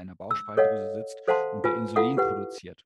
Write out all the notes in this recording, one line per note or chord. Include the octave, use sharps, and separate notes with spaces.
E6
A4 C#5 D#5 F5 F#5
A4 C5 F5 F#5 A5 C6
F4 B4 G#5
E4 F4 A4 F5 F#5 D#6
G4 B4 F#5